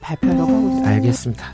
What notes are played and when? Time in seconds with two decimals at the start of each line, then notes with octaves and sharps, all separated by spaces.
0.23 C4
0.48 C4